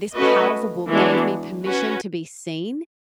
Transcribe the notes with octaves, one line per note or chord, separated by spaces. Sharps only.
A3 C#4 F#4 B4 D#5
E3 G#3 B3 D4 F#4
C#4 F#4 B4